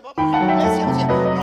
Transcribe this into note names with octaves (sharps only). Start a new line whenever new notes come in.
D#3 G5 B5
F#5 A5
F#3
E5 G5
A3 F#5 A5
C3
F#3 B4 D#5
D#5